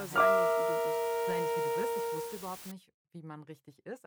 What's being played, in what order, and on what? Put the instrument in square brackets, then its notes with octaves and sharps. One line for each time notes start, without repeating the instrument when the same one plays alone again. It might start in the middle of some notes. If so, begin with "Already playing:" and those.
[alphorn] A#4 [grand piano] E5 D6 F6